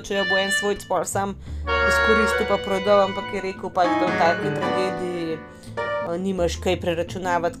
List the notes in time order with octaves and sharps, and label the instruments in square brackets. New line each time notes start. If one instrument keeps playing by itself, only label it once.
[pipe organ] D5
[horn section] A#3 F#4 A#4 C#5
B4 F#5
[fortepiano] D#4 E4 G#5 C#6
G#2 F#3 D#4
F#6
D3 G#3
B3 D4 F#4 D5 B5
A#4 D5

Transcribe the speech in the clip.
če jo bo en svoj spor sam izkoristil, pa prodal, ampak je rekel pač, da v taki tragediji uh, nimaš kaj preračunavati,